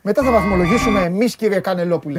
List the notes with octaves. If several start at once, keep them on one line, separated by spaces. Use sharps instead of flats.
D2 D#4 C#6 B6 C7
D1 C2
F2 D#3 D6 C#7
E1 A1 C4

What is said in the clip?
Μετά θα βαθμολογήσουμε εμείς, κύριε Κανελόπουλε.